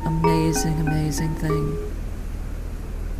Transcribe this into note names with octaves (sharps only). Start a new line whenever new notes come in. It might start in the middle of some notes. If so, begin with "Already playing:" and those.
Already playing: E4
G#4 A#5
C#4
C#4
E4
G#4